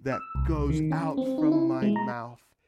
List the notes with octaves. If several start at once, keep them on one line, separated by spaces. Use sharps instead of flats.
E6
C2
C2
D#3
C#4
C4
D#4
E4
G#3
A#5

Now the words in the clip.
that goes out from my mouth.